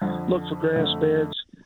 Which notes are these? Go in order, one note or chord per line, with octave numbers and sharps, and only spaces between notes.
F2 D3 F3
F2 D3 A3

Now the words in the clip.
Look for grass beds,